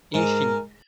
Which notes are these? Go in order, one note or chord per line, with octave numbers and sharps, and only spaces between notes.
G#2 A#4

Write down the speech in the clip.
Enfim,